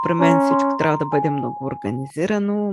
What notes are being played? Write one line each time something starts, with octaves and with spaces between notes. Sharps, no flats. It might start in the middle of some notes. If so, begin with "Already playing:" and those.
Already playing: A#5 C6
C#4 A#5
C6
A#5
G#5